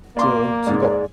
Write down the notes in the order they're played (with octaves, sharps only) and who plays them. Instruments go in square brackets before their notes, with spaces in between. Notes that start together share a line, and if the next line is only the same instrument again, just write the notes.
[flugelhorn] A#3 [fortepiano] D5 C6 D6
[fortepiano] G#2 G#3 [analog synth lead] D5